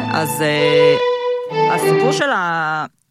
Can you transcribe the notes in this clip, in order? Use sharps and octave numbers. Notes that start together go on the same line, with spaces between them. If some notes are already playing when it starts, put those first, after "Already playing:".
Already playing: A2 E3 B3 A5
B4
D#3 F#3 B3 A4
G4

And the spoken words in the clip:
אז uh, הסיפור של ה...